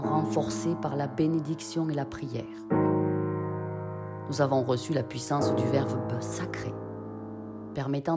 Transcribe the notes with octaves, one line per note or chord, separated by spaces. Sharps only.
A2 G#3 D#4
G#2 D#3 F#3
A1 G#2 E3 A3 D#4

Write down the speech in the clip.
renforcé par la bénédiction et la prière. Nous avons reçu la puissance du Verbe sacré, permettant